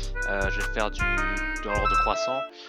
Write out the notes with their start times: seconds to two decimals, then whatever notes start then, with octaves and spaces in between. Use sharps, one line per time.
0.15 B4
0.99 F4
1.17 D#4
1.69 C5
1.85 E6
2.14 E5